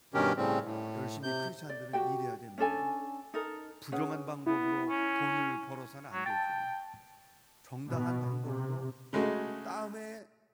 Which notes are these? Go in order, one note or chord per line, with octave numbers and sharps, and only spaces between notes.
G2 B2 D#3 C#4 G4 A#4
A2 C#3 G3 C4
A2
C3 G6
D5
F#4 G4 G5
C#4 D4 A4 G#5
D#4 A4 A#4
C#4 G#4 B4 F#5
B3 E4
C#4
F#3
G5 A5 A6
B2
C3
C#3 G#3 A3 F#4